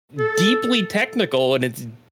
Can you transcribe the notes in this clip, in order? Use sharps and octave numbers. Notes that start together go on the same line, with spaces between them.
A4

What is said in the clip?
deeply technical and it's